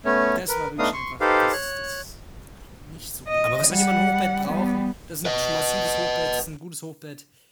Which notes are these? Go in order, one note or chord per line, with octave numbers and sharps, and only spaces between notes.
A3 B3 C#4 C#5
A#4 B4
A3 B3 D4 D#4 F5 D#6
C6 C#6
D#4 G4 A4 B4 C5 F5
C#5 F#6
D#5
G3 F#5
G3 B3
B4 D#5